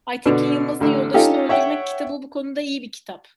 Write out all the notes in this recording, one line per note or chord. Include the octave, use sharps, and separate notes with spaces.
B2 D3 D4
A1 D3 E6
C#4 D#4 F4 G4 A4
C#5 E5 F#5 G5